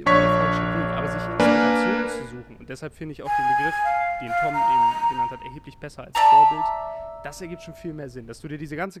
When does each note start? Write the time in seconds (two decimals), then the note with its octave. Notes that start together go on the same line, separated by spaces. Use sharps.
0.06 A#1 D4 C#5 C#6 B6
1.40 A#3 D4 A#4 B4 G#5
3.27 G#5
3.84 F5
4.28 F5
4.54 A#5
6.15 D5 E5 A5 A#5